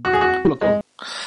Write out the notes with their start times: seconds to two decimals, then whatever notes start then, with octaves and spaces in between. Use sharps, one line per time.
0.05 F#4
0.13 G#4
0.21 F#4
0.61 G#3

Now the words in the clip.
todo.